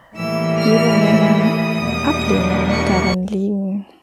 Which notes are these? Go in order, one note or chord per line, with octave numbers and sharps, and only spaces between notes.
A2 E3 G3 A#3 E6
F6
E6
D#6
E2 B2 G3 A#3 D4
C#6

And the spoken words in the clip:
jede Menge Ablehnung darin liegen.